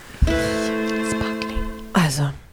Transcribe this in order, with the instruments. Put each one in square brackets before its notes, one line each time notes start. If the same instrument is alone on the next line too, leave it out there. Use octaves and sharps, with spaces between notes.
[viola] A3 C5 [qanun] E4 B4